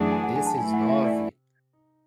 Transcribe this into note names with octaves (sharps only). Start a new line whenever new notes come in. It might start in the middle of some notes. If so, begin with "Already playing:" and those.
Already playing: F#2 E3 A3 D4 G#4 F#5
G#5
F#5
G#5
A5
E3 A3 E4 G#5
F#5
E5
D5